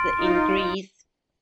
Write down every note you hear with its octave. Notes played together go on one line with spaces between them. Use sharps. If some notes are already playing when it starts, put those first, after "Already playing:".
Already playing: C6 F6 A6 D7
D#4 F4